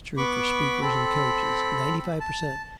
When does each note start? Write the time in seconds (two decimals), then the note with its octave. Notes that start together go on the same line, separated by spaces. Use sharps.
0.17 B3 B5 C#6 D6
0.81 C4 A4 B5
2.20 A5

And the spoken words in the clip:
true for speakers and coaches. 95%